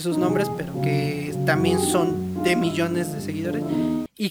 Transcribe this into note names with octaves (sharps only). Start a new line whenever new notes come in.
D#4
C3 E3 G#3
G#4
F2
C#3 F#3
F2
C#3 F#3
F#2 F#4
G#4
G4
D#3 G#3
F#4
F#2
D#3 G#3 F4
G2 E4
D3 F3 G#3
G2
D3 F3 G#3
E4
E2 D#4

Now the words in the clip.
sus nombres, pero que también son de millones de seguidores. Y